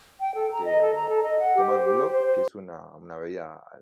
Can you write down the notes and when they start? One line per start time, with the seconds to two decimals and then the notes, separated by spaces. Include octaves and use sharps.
0.20 G5
0.35 A4
0.50 A#5
0.65 D#5
0.80 A4
0.94 A#5
1.09 A4
1.23 D#5
1.38 F#5
1.53 G4
1.68 C5
1.82 G4
1.96 C5
2.12 C5
2.26 C5